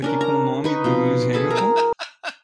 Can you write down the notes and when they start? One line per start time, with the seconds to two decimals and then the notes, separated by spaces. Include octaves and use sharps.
0.02 C#4 D4 A#4
0.21 A#5
0.64 D#4 B4 C#6
0.84 B2 F3
1.33 G#4 A4 A5 B5
1.50 A#4 A#5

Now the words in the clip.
aqui com o nome do Lewis Hamilton.